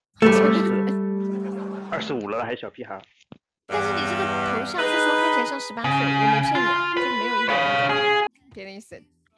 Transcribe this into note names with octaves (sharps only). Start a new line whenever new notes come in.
G3 A3
E2 G2
D#4 G#4 B4
C#3
F4
B4
C#5 F5
G#4